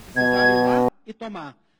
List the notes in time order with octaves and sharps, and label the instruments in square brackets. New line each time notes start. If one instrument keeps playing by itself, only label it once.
[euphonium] B2 [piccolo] G#6